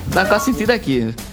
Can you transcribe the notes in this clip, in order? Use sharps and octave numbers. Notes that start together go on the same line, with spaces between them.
F#6
D#5
F6
C#6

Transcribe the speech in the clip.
Dá pra sentir daqui.